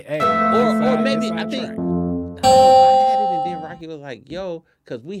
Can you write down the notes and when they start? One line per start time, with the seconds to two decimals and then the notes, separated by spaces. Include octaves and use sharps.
0.20 F2 A3 B3 E5 E6
1.78 F2
2.44 C4